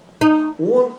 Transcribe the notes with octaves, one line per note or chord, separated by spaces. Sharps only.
D#4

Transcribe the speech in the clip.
Он